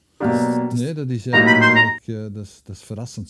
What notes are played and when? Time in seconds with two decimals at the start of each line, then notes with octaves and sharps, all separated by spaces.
0.20 B2 F#3 A#3 D4 G4
1.33 A2 F#3 A#3 D#4 G4 A#5
1.47 B5
1.61 C6
1.76 A#5